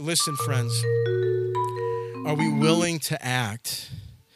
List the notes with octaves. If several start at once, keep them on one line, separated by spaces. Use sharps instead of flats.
D6
A#2
A#4
F#4
A4
B5
A#4
C4
A3
E4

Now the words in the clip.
Listen, friends, are we willing to act